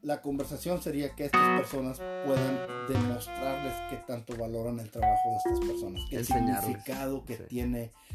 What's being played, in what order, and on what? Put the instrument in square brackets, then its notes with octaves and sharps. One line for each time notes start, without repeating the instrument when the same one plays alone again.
[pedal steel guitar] F#3 B3 F#4 [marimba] D#6
[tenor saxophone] F#3
[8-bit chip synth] C3
[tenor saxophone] B2
[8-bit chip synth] G#2 [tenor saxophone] B3
[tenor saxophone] F4
[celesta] F#5
F4
F#7
G5